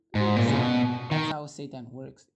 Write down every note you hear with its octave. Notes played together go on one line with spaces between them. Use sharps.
G#2
A#2
C#3
B2
D#3